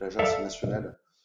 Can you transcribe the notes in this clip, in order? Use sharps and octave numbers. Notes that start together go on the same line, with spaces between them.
A4 D5 E5 F5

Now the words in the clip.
l'Agence nationale